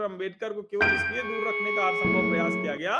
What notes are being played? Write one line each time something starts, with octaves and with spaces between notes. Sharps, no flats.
G6 D7
G#4 C#6
A2 F#3 A#3